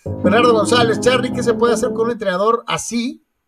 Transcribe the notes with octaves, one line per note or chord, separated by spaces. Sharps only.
G#1
G#2
E3
E3
C3
G#3
C3
C2
A3
A3
A3